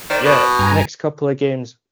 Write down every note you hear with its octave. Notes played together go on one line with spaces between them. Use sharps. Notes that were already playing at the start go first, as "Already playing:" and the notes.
D#3 A#4 C5 D5
B2
G2 G#5 A#5